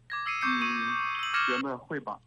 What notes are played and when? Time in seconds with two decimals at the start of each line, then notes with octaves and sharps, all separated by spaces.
0.10 D6 G#6 A#6
0.26 D#6 E6 C7 C#7 D#7
0.41 C#6 D6 G6 C7 C#7
0.61 C#6 D#6 D#7
1.19 E6 F#7
1.34 D6 F6 G#6 A#6 C#7 E7